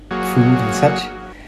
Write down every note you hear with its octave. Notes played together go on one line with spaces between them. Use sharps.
F#3 A#3 F#4 G#4 C#5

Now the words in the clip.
food, and such.